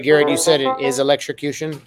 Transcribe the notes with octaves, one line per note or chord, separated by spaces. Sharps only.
G3
D3
E3
F3
C4
B3